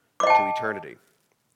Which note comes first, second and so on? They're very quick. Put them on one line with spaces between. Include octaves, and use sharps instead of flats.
D6 D#5 G5 A5